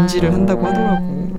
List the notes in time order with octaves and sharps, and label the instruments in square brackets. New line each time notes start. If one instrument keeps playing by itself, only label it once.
[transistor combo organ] E2 [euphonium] A#2
[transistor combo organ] G5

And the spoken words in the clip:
인지를 한다고 음. 하더라고.